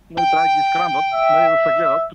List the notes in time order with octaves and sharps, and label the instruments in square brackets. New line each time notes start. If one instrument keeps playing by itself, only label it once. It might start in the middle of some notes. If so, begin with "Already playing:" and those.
[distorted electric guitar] G5
[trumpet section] E5